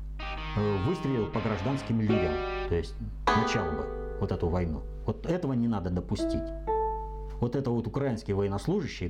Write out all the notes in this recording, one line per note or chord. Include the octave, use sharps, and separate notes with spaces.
D#4 G4
D#3
G#2 F3
G3 F#4 D#5
A3 B3 G4 G#4 B4
E4
A4